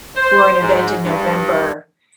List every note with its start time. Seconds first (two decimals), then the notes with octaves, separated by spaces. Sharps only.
0.16 C5
0.61 G#2
1.06 G2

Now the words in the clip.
for an event in November.